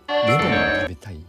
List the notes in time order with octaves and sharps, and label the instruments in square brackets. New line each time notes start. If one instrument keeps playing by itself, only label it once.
[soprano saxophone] D4 [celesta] D5 F#5 C#6
[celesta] E6 C7 D7
[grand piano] F#1 C2 A3 [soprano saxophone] A4
[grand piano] D4 D#4 [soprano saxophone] C#5 [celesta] G6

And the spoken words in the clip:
レモンを食べたい。